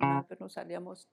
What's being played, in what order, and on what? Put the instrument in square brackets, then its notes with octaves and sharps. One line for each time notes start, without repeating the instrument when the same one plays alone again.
[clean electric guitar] C#3